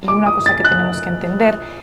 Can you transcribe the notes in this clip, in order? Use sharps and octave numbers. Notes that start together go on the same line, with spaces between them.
D6
D#6
A6
F#6